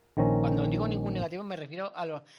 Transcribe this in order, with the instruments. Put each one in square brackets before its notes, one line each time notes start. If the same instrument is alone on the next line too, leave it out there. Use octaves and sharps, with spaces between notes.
[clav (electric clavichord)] A#1 D#3 C4 C#4 A#5